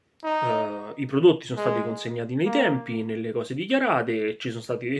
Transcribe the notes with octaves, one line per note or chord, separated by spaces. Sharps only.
D#4
G#3
A#3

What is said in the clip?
Uh, i prodotti sono stati consegnati nei tempi, nelle cose dichiarate, ci sono stati dei